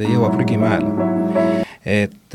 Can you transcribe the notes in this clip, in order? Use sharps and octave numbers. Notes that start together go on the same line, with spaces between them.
G#2
F#3 E4 C#5 E5
G#2
F#3 E4 C#5 E5
G#2
F#3 E4 C#5 E5
G#2
F#3 E4 C#5 E5